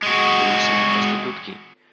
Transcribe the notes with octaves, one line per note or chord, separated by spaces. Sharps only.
G#3 F#4